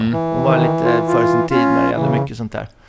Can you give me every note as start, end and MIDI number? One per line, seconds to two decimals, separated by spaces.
0.13 1.46 52
0.38 0.71 51
0.83 0.98 65
1.04 1.42 65
1.50 1.89 61
1.50 1.90 65
1.95 2.24 49
1.95 2.22 52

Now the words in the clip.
Mm. Hon var lite före sin tid när det gällde mycket sånt där.